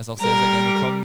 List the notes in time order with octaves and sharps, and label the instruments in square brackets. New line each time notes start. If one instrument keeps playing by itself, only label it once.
[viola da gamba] G3 [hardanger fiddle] A#4